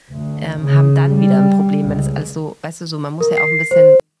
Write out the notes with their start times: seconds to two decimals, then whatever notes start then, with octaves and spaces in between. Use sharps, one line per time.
0.12 D2
0.60 C#3
1.12 G3
1.84 C#2
3.21 A#4
3.37 C7
3.71 C5